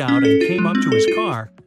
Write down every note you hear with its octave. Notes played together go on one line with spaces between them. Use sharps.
C#4
A4
F4
G#3
C4
A4
F4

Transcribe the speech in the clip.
out and came up to his car,